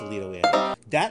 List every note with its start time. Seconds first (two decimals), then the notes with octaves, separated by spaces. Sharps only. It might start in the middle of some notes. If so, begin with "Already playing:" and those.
Already playing: G#3 C#4
0.44 F5
0.53 G3 C4 D#4 E5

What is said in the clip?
Alito added. That